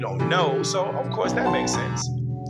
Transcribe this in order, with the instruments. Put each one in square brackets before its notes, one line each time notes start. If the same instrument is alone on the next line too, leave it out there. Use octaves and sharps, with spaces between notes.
[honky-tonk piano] D3 E3 G3
[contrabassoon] B1
[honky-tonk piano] F#4 A5 C6
F#2 D6